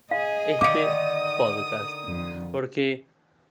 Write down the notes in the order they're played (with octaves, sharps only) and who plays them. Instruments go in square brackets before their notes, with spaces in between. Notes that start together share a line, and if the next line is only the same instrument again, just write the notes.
[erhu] G#4 [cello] D#5 [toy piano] F5
[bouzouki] D3 D#3 [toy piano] F5 D6 [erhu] D#6
[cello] F2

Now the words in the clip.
este podcast. Porque